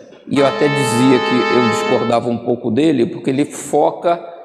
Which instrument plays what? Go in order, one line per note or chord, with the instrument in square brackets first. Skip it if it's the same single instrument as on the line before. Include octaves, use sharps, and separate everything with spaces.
[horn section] G#3 A4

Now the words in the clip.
E eu até dizia que eu discordava um pouco dele, porque ele foca